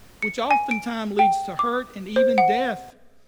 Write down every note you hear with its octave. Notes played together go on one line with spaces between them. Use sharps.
C#7
G#5
D7
G5
D6
C5
F#5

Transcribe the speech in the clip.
which oftentimes leads to hurt and even death.